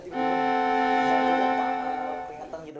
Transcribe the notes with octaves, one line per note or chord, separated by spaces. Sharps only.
C4 A4 F#5